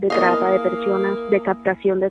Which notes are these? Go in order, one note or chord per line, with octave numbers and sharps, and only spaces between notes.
A#3 B3 E4 G#4 A#4 D#5 F5 D#6